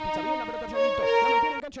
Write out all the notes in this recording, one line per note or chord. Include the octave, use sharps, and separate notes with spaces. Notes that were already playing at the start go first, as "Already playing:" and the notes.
Already playing: D#4
C#5
A#4